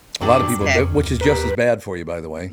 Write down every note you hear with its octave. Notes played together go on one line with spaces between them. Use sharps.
F#2 F#3 D4 G4
F2 C#4
D#2
B2 G4 A#4 B4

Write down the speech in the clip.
A lot of people, Instead. which is just as bad for you, by the way.